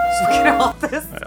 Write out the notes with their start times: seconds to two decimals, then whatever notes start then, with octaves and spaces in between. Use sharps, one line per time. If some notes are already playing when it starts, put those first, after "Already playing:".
Already playing: F5
0.26 D#3 G#3 C#4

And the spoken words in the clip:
Sokrates.